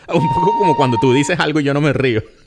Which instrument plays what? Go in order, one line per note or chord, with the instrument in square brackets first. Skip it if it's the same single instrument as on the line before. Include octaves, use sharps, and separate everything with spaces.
[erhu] A#5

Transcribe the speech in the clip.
Un poco como cuando tú dices algo y yo no me río.